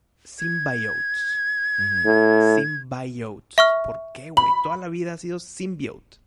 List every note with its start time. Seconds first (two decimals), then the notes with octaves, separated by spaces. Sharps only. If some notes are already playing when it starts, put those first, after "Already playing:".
0.39 G#6
2.05 A2
3.58 E5 C#6 F6
4.37 B5 F#7